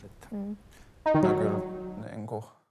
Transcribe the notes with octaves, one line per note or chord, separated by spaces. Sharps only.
D#4
D#3
F#3